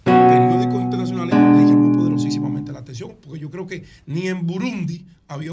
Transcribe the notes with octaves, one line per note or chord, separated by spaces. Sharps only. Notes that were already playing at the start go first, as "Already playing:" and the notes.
B2 F#3 C#4 F#4
B2 G#3 D4